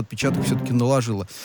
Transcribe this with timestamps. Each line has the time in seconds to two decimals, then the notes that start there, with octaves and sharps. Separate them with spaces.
0.22 C3
0.27 F3
0.33 C#3
0.38 G3
0.43 C3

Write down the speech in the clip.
отпечаток все-таки наложило.